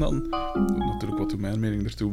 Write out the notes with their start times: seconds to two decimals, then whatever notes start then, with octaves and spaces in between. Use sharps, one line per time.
0.12 E4
0.33 D5 F#5 C6 D6 D#6
0.55 G3 G#3 C4 F4
0.81 G#5
1.12 D#4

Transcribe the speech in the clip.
dat... Natuurlijk, wat doet mijn mening ertoe?